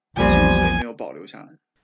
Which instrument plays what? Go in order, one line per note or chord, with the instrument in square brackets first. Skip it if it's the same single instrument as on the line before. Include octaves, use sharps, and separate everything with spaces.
[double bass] A#1 E2 [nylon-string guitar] F3 G3 C4 [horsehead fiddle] G#5